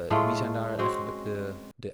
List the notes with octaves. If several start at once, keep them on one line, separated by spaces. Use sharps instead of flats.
A2 G#3 A3 F4
G#3 C4 C#4 F#4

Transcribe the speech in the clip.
wie zijn daar eigenlijk de, de